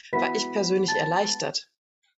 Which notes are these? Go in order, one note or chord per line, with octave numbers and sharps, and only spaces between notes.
E3 B3 F#4 B4 E5 B5 B6
A5 A6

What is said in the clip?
war ich persönlich erleichtert,